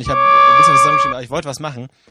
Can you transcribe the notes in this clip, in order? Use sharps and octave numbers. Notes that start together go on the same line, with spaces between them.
C#5 D6